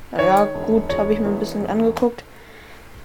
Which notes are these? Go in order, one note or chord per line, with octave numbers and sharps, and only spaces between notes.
D#3 C#5
E1
E1 C#5
E2
E1